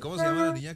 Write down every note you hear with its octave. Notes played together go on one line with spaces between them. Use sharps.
E4